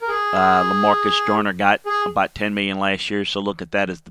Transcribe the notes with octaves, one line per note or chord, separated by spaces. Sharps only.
A#4
G#4
G#4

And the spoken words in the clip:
Uh, Lamarcus Joyner got about 10 million last year, so look at that as the